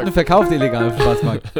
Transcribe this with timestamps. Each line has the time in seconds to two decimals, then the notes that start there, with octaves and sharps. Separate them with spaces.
0.02 F4
0.21 G#4
0.41 F4
0.61 D#5
0.80 F4
1.00 G#4